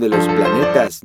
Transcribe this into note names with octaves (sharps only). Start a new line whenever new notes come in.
G2 F3 A4
A4
C5
D5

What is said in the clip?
de los planetas,